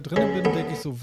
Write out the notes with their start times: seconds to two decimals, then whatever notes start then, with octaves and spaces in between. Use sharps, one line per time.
0.16 C#3 B4
0.45 B3 A4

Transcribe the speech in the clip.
drinnen bin, denke ich so,